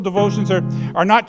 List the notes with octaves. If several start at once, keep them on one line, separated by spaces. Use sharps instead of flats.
C3 E3 G#3 F4 G#4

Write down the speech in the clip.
devotions are, are not